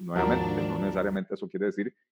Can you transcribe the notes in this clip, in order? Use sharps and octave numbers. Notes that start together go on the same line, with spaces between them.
D#2 G#2 F3 D4 F#4 A#4